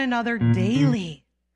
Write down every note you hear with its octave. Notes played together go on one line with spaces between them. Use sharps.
A#2
D3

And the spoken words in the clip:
another daily,